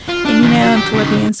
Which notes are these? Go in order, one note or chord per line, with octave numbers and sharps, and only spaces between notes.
F4
D4
D#3 F3
F#3
G4
C#3 D#4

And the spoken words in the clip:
And you know, in Philippians